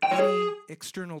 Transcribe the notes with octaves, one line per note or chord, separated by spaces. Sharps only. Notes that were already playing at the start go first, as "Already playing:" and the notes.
G5
C#5
G#4